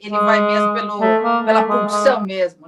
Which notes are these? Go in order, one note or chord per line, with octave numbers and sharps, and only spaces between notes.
G#3
A3
A#3
A3
G#3
G#3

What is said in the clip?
ele vai mesmo pelo pela pulsão mesmo,